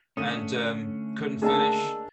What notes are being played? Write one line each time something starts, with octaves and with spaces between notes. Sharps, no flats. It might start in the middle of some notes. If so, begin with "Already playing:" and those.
D3 A3 C#4 D#6 D#7
A#3 D4 G#4 D#5 A5 E6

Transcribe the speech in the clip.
and um, couldn't finish.